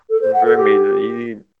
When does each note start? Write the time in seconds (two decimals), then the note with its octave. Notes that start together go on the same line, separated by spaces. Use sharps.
0.09 A4
0.21 C5
0.33 F#5
0.45 A4
0.57 G4